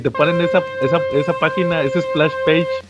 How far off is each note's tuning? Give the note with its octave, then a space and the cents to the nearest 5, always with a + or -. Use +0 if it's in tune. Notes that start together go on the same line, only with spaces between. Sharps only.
C5 +10